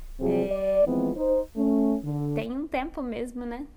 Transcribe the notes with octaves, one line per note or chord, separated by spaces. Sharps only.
C3 F3 F#3 C4 G#4
D5
E3 F3 G#3 B3 C4
D#4 C5
A3 C#4
D3